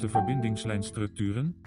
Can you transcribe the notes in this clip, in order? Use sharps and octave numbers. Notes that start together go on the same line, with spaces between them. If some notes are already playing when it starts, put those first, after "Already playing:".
Already playing: A2
F#3 G5
A3
A3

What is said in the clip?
de verbindingslijnstructuren,